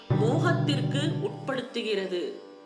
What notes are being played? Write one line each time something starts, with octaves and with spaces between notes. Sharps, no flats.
B2 D3 D#3 G3